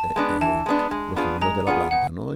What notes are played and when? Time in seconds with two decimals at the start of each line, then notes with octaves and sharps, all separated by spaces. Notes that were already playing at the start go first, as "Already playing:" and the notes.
Already playing: A5
0.16 G#3 B3 D4
0.41 E3 A5
0.66 G#3 B3 D4
0.91 G#3
1.16 B3 D4 F4 G#4
1.41 G#3 A#5
1.67 B3 D4 F4 G#4 F#5
1.91 B2 F#5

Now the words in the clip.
Eh, eh, los sonidos de la planta, ¿no?